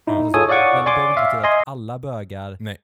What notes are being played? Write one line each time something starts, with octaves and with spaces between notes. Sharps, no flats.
D#4 E4
F4 G#4 A4 C#5 G#5 D#6
C#5 D5 F5 F#5 C#6 D6
D5 G#5 C6 D6
E5 F5
D#5 G#5 C6